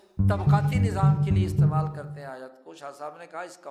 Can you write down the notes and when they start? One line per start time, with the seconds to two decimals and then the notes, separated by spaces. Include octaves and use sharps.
0.19 G2
0.47 D3
0.75 G2
1.03 D3
1.30 G2
1.58 D3